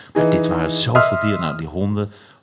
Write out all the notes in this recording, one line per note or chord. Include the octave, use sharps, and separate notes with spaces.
E3 D#4 G#4
D#5 E5 C6 D#6 F6